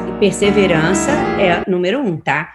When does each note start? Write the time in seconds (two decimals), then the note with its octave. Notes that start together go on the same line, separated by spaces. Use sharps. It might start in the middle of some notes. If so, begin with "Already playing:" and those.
Already playing: A#1 A#2 F#3 D#4
0.43 D2 D3 G3
0.76 D#4
0.92 E4
1.08 A#1 A2 E3 F4
1.17 G4
1.25 G#4
1.33 G4
1.41 F#4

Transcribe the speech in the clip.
perseverança, é número um, tá?